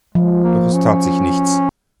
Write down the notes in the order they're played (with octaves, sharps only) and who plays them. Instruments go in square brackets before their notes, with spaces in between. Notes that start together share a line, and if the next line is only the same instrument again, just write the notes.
[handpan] F3 [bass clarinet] G#3
[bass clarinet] A#3
C#4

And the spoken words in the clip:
Doch es tat sich nichts.